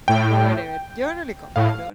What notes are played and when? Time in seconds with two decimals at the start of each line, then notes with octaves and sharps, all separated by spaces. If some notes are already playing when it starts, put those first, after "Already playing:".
0.08 A2 G5
1.56 A2 F5